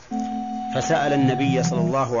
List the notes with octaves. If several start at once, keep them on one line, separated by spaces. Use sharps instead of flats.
A3 C4 F#5
B2 D3
C3 E3
F#3
E3 G3 E5